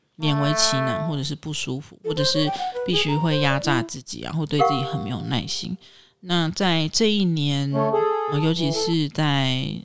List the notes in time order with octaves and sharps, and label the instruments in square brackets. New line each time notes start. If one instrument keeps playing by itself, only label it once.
[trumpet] A3
[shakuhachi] A4
C5
C#5
G5
F#5
B4
G#4
A#5
C5
D5
E4
[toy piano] G4 A#4 F5 F#5 C#6
[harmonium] A3 C#4
G#4 A4
E3
A4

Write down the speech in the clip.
勉为其难，或者是不舒服，或者是必须会压榨自己，然后对自己很没有耐心。那在这一年，呃，尤其是在